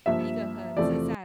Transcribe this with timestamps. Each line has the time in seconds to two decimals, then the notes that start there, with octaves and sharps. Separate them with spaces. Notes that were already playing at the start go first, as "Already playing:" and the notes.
0.06 G2 F3 A#3 E5
0.77 E2 C3 F3 A3 C4 D5